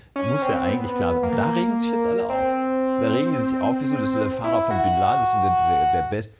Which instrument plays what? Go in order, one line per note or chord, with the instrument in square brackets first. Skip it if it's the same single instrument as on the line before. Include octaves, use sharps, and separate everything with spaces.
[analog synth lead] C#4
C4
B3
A#3
C4
E4
F#4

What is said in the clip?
muss ja eigentlich klar sein. Und da regen sich jetzt alle auf. Da regen die sich auf, wieso? Das ist der Fahrer von Bin Laden, das ist der, der, der Best